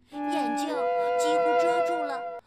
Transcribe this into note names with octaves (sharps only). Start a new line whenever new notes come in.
D4 G#5
B4 F5